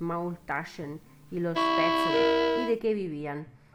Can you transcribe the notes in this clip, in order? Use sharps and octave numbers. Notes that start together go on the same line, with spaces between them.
E4 C#6
A#4